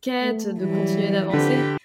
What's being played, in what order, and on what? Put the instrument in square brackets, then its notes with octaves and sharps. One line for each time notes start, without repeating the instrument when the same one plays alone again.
[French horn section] A3
[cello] E3 F#3 [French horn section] G3
[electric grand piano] D3 [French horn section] E3 F3 C4 [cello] G4 B4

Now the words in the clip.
quête, de continuer d'avancer.